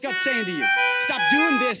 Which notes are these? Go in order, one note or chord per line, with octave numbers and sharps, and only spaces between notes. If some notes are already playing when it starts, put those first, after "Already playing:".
F#4
G5
B4
G#5
G#4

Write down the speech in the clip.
God saying to you? Stop doing this